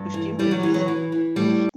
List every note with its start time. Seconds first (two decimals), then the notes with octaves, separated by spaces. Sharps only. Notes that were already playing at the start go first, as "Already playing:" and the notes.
Already playing: G2
0.14 E3
0.39 E3 G3
0.51 F#3
0.63 E3
0.74 F#3
0.88 E3
1.12 E3
1.36 A2 G3